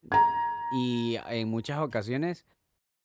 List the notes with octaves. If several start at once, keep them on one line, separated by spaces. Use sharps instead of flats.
A#5 G#6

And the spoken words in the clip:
Y en muchas ocasiones,